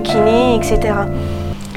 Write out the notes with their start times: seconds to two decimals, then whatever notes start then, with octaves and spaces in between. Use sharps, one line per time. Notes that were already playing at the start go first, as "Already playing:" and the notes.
Already playing: D3 A3 F4 F5
0.09 E5
0.15 F2 F4 F5
0.39 F2
0.64 D3
0.89 A3
1.14 F2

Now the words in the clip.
kiné, etc.